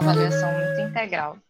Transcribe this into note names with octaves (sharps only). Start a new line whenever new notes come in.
D#3 D#4
A4
C#5